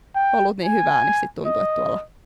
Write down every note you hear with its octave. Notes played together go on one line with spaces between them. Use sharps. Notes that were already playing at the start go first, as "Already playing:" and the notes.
G5
G#5
D#5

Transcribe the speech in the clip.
ollut niin hyvää, niin sitten tuntui, että tuolla